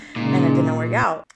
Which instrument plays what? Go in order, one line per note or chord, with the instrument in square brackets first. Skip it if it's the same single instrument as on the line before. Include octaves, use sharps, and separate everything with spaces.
[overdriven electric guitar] A#2 [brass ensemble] C#3 G#3 D#4